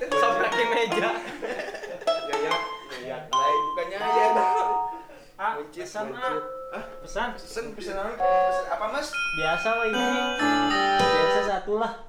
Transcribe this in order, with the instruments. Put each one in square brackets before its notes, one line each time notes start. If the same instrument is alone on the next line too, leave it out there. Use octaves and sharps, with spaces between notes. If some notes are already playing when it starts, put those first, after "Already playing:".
[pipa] C#5
A#4
F4
E5
A4
C6
[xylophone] C6
[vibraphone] F#5 A#5 D#6
[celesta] C5 E6
[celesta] C5 F#5 [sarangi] C#5
[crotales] F6 D#7
[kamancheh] B3 [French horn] C#4 [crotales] G6 F#7
[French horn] A2 [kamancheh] D4 G#4 [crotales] E6 A6 F#7
[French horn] G3 [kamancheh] G5 [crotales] D#6 E6 A#6
[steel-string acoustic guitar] B4